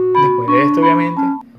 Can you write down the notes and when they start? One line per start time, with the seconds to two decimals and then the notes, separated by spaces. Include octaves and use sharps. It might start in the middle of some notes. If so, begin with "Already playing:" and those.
Already playing: F#4
0.15 B5
0.48 D4 C#6
0.82 B5
1.17 C#4 A5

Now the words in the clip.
Después de esto, obviamente,